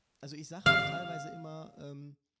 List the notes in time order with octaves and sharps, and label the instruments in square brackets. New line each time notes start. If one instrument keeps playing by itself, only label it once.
[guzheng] F5